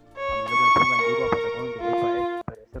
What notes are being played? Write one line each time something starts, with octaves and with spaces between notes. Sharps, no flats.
C#5
C#6
A#4
F4